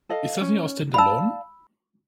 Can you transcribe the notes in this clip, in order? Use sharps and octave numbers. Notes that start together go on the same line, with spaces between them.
A4 D#5 F5
C#4
D5 F5 A5 B5 E6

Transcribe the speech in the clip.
Ist das nicht aus Standalone?